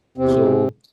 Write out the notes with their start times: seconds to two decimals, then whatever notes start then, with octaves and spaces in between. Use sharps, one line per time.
0.18 E2 C3 C4
0.38 B2